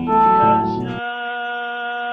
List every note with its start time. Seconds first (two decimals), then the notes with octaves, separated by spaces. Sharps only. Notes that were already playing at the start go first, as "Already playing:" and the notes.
Already playing: E2
0.08 A3 A4
0.25 F#3
0.42 A2
0.59 F#3
0.76 B2